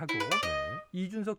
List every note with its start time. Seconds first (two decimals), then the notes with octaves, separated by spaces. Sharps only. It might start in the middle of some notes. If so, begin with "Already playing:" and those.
0.09 E4
0.20 B4
0.31 D5
0.43 D#5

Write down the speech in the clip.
하고 네. 이준석